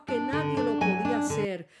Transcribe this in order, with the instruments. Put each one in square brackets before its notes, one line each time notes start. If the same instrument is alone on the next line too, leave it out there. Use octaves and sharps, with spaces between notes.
[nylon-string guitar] D4
D3
D4
F#3 G#5
D4
D3